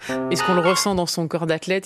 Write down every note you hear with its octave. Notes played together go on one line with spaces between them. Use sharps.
C3
G#4 A5 A#5 D#6 F#6
C6 C#6 F6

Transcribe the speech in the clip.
Est-ce qu'on le ressent dans son corps d'athlète?